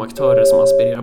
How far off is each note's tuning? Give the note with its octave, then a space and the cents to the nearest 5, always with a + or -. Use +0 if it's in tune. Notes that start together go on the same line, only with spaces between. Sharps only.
G4 +0 C#5 -10